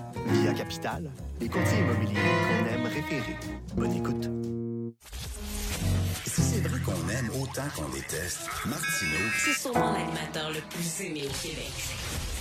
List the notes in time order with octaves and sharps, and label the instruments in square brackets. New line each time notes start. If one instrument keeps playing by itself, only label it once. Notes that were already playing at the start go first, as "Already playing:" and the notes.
[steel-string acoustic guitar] A#4
A2 C#3 E3 C#4 F4
E3
[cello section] G2 A#2 D#3 F3
G#2 E3 F3 F4 B4
D#4
[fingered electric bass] A#2
[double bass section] G#3
F#1 F#2 E3
[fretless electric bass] F2 C3 E3
[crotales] E6 G6 G#6 C#7 D#7
C#7 E7
A#6 E7
C7 D7 E7
E6 A#6 C#7 D7 F7
[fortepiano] D#2 E3 A3 F4 B4 F#5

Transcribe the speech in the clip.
Via Capital, les courtiers immobiliers qu'on aime référer. Bonne écoute. Si c'est vrai qu'on aime autant qu'on déteste, Martineau, C'est sûrement l'animateur le plus aimé au Québec.